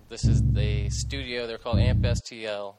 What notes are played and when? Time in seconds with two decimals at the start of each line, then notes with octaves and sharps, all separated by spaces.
0.23 C2 A2 C#3
1.73 A#1 F2 G#2